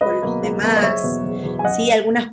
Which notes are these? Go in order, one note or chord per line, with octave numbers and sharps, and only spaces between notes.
C#2 B4 D#5
B2 F#3 A#3
C#2
B2 F#3 A#3
D#5
F#1 C#5 E5
E2 B2
F#1
E2 B2
G#5
F#2 D#5 F#5